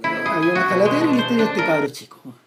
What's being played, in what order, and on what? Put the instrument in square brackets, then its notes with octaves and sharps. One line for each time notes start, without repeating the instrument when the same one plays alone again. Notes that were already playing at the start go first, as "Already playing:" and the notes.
[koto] E4
G#4
G#5
F#4
B2
G#3
D4
C5
D4
A#4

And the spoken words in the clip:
Que era... Había un ojalatero y la historia de este cabro chico.